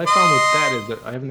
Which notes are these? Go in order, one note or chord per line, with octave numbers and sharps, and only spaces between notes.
D#5 C6 D#6